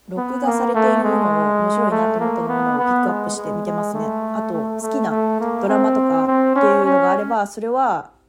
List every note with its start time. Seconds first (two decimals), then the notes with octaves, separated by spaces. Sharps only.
0.17 B3
0.46 A#3
0.75 A3
1.04 G#3
1.91 A3
2.20 A#3
2.49 B3
2.79 B3
3.07 G#3
3.36 G#3
3.66 G#3
3.94 A3
4.52 A3
4.82 A3
5.11 A3
5.40 A#3
5.68 C4
6.27 C4
6.56 C#4
6.85 C#4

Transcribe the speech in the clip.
録画されているものを面白いなと思ったものをピックアップして見てますね。あと好きなドラマとかっていうのがあればそれは